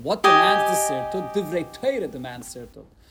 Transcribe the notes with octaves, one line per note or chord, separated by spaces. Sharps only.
G4 D#5 G#5